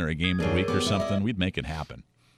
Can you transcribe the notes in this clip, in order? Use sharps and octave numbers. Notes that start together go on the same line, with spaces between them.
D#6 G#6
F#2 D4 G#4 A#4 C#5
B3 G4 D6
E4
E4 D5 D#5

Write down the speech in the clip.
or a game of the week or something, we'd make it happen.